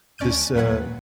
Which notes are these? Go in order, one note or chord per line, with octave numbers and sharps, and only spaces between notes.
D2 C#4 D5 F6 G6 D#7
D#2 A#2 F#3 B4 F#5 G#6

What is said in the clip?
this uh,